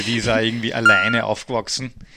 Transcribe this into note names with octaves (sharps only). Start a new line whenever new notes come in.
F6